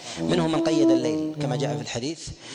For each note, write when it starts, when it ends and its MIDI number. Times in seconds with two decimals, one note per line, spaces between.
0.16 0.42 40
0.53 0.97 64
1.00 1.28 51
1.36 1.78 50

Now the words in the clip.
منهم من قيد الليل كما جاء في الحديث